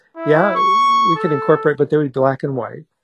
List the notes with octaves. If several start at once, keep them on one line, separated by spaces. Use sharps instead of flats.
E4
C#6
A4